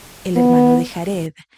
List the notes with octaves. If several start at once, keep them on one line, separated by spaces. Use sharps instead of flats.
B3